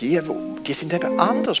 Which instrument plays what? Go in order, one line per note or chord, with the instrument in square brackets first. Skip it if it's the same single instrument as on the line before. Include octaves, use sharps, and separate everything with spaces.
[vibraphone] F#3 D#4 D#5
C4 D#4
A#3
F#4
A3 C4 C5
A3 A4
D#4 F#4
A#3 A#4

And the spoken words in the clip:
Die, die sind eben anders.